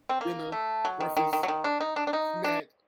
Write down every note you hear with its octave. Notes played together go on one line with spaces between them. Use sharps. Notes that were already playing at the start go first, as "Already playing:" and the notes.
C4
A#3
A3
F#3
D#3
D#3
D#3
F#3
D#3
D4
D#4
D4
D4
D#4
D4